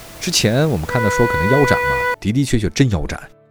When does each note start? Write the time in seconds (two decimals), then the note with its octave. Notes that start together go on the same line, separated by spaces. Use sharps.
0.88 B4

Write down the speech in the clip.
之前我们看到说可能腰斩嘛，的的确确真腰斩。